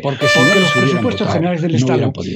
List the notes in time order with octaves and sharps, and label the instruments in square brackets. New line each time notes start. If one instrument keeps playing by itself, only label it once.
[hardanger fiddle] D5